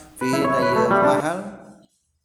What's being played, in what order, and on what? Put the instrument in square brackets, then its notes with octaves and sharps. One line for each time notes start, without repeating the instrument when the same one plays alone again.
[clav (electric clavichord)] B4
E4
C#5
B4
A3
G3
D4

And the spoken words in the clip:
fihi na ieu mahal.